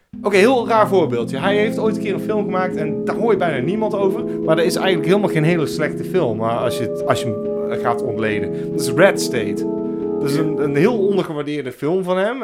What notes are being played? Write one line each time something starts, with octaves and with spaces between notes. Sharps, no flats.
G#3 B3
B2
A3 C4
B2
A3 C4
F3
G#3 C4 E4
F3
G#3 C4 E4
E3
A3 D4 G#4
E3
A3 D4 G#4
C3
E3 B3 F4
C3
E3 B3 F4
E3
A3 E4 G#4 B4
E3
A3 E4 G#4 B4
B3
G#4
E4
B3
E4 G#4
D3
F3 B3 F4
D3
F3 B3 F4
B3
D4 G#4 D5
B3
D4 G#4 D5
A3
D4 G#4 D5
A3
D4 G#4 D5
D3
F3 B3 E4 G#4
D3
F3 B3 E4 G#4
G#3
B3 E4 A4
G#3
B3 E4 A4
B3
D4 G#4
B3
D4 G#4
D3
A3 D4 F4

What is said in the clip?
Oké, heel raar voorbeeldje. Hij heeft ooit een keer een film gemaakt en daar hoor je bijna niemand over. Maar dat is eigenlijk helemaal geen hele slechte film. Maar als je, het, als je hem eh, gaat ontleden. Dat is Red State. Dat is Ja. een, een heel ondergewaardeerde film van hem.